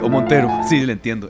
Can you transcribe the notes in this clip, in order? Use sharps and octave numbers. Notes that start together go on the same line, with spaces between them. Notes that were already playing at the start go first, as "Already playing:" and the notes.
Already playing: A2 F3 A3 D4
E5
F5
F#5
G#5
A5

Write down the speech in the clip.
O Montero, sí, le entiendo.